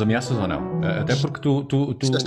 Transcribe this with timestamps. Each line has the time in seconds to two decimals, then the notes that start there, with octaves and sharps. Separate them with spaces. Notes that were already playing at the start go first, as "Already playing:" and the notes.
Already playing: G4
0.08 B2
0.26 B3
0.33 C#4
0.42 D4
0.50 E4
0.59 F#3 F#4
0.72 E3
0.83 E3 E4
0.97 D3
1.08 C#3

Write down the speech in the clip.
ameaças ou não? Até porque tu. tu, tu Estas